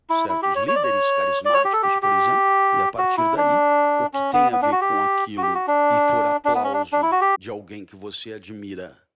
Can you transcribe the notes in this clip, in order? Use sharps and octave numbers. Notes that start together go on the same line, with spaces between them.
E4
E4
G4
C#5
C#5
D5
C#5
D5
C#5
G4
A4
G4
G4
F#4
E4
D4
C#4
B3
B3
D4
F#4
G4
F#4
G4
F#4
D4
D4
B3
C#4
D4
D4
E4
F#4
G4